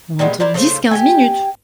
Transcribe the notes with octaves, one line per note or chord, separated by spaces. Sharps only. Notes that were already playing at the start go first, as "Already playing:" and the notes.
A#2 G3 G#3 B3
E4 A#4 C5 D5
C#3 A3 F4 C5
G4 G5 G#5